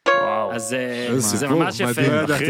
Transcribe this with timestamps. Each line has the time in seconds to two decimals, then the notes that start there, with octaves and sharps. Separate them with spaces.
0.06 F4 C#5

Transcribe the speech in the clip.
וואו. אז אה, זה ממש יפה. מדהים.